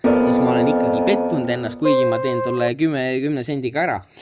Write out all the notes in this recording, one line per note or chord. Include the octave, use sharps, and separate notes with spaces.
F2 B3 A#4 D5
C5